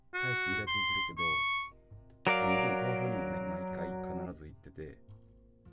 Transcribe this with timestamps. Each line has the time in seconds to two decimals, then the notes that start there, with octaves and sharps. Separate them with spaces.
0.14 F#4
0.67 C6
1.18 C#6
2.27 F#3 A#4 D5 F5